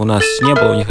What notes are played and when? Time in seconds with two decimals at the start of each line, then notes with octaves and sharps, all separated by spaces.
0.20 A4 A6 D#7 E7
0.41 B5 D#6 A6
0.56 A#4 E5 F6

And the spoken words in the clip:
у нас не было, у них